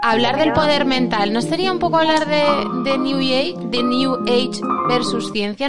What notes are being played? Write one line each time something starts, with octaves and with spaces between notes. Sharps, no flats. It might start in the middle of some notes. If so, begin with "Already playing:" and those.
Already playing: G#5
C3
D4
F3
A#3
F3
D4
D#3
A#3
D#3
D#4 A#5
F3
D#6
G#3 D6
F3
D#4 D6
F3
C4
F3
D4 D#6
F3
G#3
F3
C4 D#6
D6
C6
D#3 D6
G3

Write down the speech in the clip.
hablar del poder muy- mental, ¿no sería un poco hablar de, de New Age, de NewAge versus ciencia?